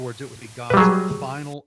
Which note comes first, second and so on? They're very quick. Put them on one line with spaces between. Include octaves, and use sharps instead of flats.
B4 G3 F#3 G#4